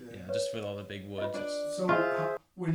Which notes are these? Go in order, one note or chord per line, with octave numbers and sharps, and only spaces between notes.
B4 C#5
F4 B4 D#5
D4 D5
F4 G#4 C5 D#5 E5